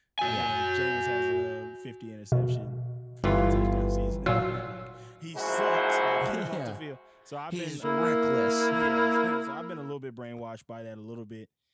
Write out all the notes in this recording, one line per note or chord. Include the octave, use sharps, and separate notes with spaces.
F#4 G#5
B2
G1 E3 F4
A#2 F#3 F4 E6
A#1 F#2 G#3 E4 F#4 C5
A#3 E4